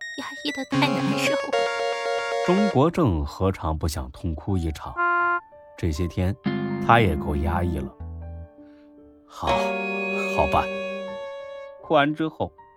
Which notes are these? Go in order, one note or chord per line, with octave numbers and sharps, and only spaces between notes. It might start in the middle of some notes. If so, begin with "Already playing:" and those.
A#6
B6
C#3 C4 C#4
C#5
A#4 C#5 F5
F4
G2 D3 G#3 C4 F4
E2
F#3 G3 A#3 C#5 D#7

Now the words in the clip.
压抑的太难受了。钟国正何尝不想痛哭一场？这些天，他也够压抑了。好，好办。哭完之后，